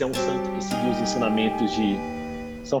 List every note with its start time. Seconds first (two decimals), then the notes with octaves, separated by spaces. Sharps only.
0.13 F#3 G3 C4 G4 A5
0.71 D#4 A#4 D#5 G#5
1.72 D#2 B4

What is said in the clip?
é um santo que seguiu os ensinamentos de São